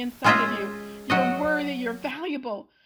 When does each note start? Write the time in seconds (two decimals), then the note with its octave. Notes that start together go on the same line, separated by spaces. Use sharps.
0.24 G#3 C#4 F4 G#4 D#5 E5
1.10 F#3 F#4 D#5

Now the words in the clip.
inside of you. You're worthy, you're valuable,